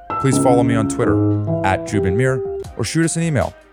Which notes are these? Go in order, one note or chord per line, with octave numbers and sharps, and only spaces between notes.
E6
C#2
G#2
E3
G4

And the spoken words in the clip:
please follow me on Twitter at Joubin Mir or shoot us an email,